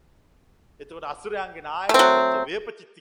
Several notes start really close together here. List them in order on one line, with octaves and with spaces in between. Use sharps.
A3 C4 F#3